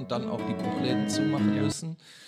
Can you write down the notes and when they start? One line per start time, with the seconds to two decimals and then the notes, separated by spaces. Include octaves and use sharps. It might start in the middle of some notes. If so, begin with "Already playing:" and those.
Already playing: F#2
0.15 A3
0.39 F#2 E4
0.59 C#4
0.63 D#3 B3
0.77 C#4
0.89 G#2 D#4
1.13 G#3 D#4
1.37 G#2 E4